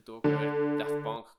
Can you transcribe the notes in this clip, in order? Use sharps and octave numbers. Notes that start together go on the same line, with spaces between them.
D3